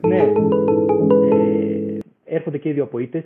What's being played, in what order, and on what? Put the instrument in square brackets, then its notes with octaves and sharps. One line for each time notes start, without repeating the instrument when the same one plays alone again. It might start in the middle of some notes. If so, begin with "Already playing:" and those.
[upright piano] G#2 [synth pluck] A4
[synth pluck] G#4
[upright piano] E3 G#3 C#4 [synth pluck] A4
[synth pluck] B4
[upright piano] G#2 [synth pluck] A4
[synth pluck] G#4
[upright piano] E3 G#3 C#4
[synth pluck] B4
[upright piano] G#2 [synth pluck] A4